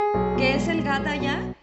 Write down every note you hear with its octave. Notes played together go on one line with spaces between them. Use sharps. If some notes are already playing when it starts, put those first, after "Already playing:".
Already playing: G#4
B1
B2
G#3
B1
B1
B2